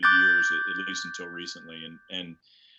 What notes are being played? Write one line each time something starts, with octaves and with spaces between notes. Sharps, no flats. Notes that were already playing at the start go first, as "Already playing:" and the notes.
D6 F#6 G6 A6